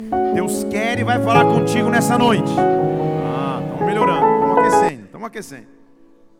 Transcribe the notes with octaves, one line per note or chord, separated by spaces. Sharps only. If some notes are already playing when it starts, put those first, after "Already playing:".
Already playing: A3
C#4 F#4 F#5
G#3
C#4
C#4
A2
C#4
E3 G#4 G#5
E3
G#3
C#3
G#3
E3
C#4 F#4 F#5
D#3
D#3
C#4
F#3
D#3
E3 G#4 G#5
C#4 B4 B5
G#5
A3 A4 A5
C#4 A4 A5
B4 B5
E4
G#4 G#5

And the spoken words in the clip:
Deus quer e vai falar contigo nessa noite. Ah, estamos melhorando, estamos aquecendo, estamos aquecendo.